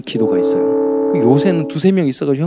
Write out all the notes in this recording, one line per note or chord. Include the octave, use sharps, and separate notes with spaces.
C#4 D#4 A4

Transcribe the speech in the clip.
기도가 있어요. 그 요새는 두세 명 있어가지고